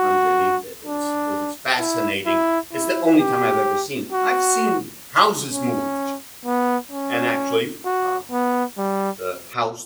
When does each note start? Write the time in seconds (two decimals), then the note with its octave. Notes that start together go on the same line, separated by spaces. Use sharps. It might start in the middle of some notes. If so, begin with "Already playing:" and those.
Already playing: F#4
0.86 D4
1.79 E4
2.26 E4
2.72 E4
3.19 G4
4.12 F#4
5.52 C#4
6.45 B3
6.91 C#4
7.85 F#4
8.31 B3
8.78 G3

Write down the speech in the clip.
underneath it. It was it was fascinating. It's the only time I've ever seen. I've seen houses moved, and actually, uh, the house